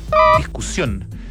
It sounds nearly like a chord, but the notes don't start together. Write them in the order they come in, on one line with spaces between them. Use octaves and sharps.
D#5 D6 B5